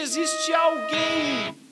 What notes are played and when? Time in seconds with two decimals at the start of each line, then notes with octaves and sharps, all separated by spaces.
0.12 D#5
0.94 G#3 E4